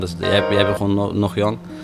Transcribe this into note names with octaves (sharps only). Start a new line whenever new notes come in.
D#3 C5 D#5
G2 A#4 C#5
C5 D#5